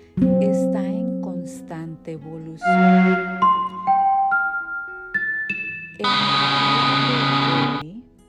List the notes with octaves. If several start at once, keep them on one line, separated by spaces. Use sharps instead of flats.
F#3 C4
F#3 F5
C6
G5
F6
A6
E7
C#3 B3